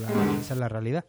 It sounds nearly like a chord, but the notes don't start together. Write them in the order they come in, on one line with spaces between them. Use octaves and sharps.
G#3 G3 G#2 E2 D3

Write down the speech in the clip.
La, esa es la realidad.